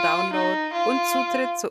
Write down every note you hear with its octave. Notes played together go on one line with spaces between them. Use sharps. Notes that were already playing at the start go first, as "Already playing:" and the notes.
Already playing: F4
D#4
F4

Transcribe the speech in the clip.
Download und Zutritt zu